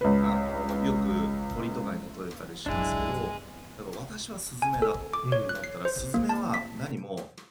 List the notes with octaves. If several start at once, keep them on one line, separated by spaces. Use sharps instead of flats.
C#2 B4
A#1 F#2 G#3 D4 E4
G#5
A4
D6
C#5
F#6
C7
C5
A#3
A5
B6